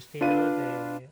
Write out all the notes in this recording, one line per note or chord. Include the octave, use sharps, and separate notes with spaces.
D4 F4 B4 F5 D#7